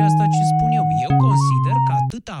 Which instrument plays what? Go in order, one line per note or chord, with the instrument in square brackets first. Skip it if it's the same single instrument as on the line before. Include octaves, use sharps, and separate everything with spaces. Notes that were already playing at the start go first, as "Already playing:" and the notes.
Already playing: [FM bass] D#3 [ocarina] G#5
[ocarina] G#5
F#5
[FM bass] C#3 [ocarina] F#5
[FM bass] C3 [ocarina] C6
[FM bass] C#3 [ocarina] A#5
[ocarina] C#6
[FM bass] C3 [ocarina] C6
[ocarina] A#5
G#5